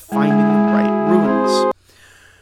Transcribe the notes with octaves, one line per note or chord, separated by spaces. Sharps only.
G#3 E4 G#4
G#3
G#3
G#3
F#4
G#3
C4 G#4 C5
F#4